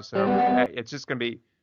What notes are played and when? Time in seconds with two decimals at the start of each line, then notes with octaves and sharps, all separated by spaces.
0.15 G3
0.27 B3
0.38 B3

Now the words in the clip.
So uh, it's just going to be.